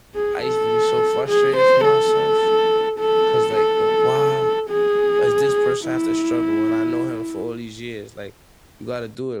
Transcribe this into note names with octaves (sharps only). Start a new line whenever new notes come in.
G#4
A4
G#4
C5
A4
A4
A4
G#4
E4